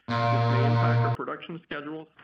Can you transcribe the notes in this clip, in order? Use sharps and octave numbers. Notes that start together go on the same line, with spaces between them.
A#2